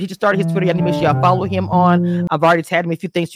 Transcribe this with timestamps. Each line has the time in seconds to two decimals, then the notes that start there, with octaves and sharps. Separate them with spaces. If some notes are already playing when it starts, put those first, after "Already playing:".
0.31 E3
0.79 D3
1.10 C3
1.41 G2
1.73 A2 F3